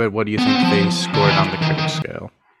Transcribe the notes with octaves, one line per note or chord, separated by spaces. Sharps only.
B3
C4
B3
F3
D3
D#3
E3
D#3
D#3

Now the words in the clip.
at what do you think they scored on the critic scale?